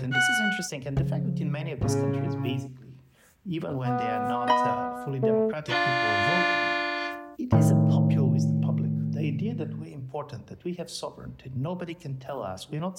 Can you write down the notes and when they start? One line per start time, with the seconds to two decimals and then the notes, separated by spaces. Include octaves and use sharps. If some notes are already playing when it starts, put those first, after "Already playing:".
0.12 F#5
0.97 C#3 F3
1.81 A2 C#3 B3
3.83 B3
4.48 D#5 B5
5.22 A3
5.68 D4 F4
7.52 A2 D#3